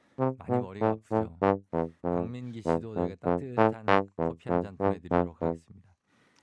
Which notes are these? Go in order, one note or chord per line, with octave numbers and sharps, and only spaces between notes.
C3
B2
A2
A2
G2
E2
F2
E2
F2
F2
A2
G2
E2
F2
G2
F2
E2